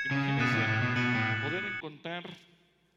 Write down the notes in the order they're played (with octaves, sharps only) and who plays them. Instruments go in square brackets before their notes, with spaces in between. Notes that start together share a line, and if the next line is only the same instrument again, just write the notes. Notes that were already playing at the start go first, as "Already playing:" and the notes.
Already playing: [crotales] G#6 C#7 E7
[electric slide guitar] C#3
[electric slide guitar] B2 [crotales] D#6 F#6 A6 E7
[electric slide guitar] A2
A2
B2
[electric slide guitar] B2 [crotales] F#6 C#7 F#7
[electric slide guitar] A2